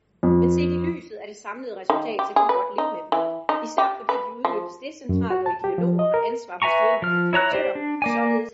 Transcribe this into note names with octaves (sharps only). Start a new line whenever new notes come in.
F2
D#3
G4
G#4
B4
D#4
E3
D#4
G4
B4
F3
F#2
F#4
A5
G4
F3
D#5
A#4
B4 E5 G#5 A#5 C#6
F3 F6
E4 C#5 A#5 F#6
G4 C5 D5
D4
A#3 D5 G#5